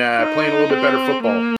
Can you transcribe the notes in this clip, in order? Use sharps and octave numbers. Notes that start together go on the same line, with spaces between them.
D#4
C4
A#3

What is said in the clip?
uh, playing a little bit better football